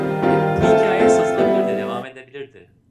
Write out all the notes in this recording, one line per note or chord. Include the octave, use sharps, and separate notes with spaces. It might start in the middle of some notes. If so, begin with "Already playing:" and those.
Already playing: D#3 G3 C4 F4 A#4
D#3 G3 C4 F4 A#4
A3 C4 F4 A4
A3 C4 F4 A4
G3 B3 E4